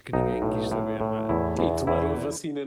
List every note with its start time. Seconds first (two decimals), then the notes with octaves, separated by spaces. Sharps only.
0.13 B1 D#4
0.42 A2
0.72 A2
1.01 A2
1.29 E2 E4
1.59 E2
1.87 E2 E4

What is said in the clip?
que ninguém quis saber, não é? E tomaram a vacina